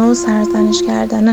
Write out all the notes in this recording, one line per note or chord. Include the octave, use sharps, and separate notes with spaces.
F4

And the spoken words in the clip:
و سرزنش کردن